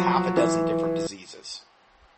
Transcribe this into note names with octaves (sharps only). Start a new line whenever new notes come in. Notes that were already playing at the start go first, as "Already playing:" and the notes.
Already playing: F3 F#3
E3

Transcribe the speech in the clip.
half a dozen different diseases,